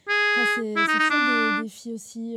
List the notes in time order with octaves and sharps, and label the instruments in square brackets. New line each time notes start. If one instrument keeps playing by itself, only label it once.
[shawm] G#4
E4
D#4
D#4
D4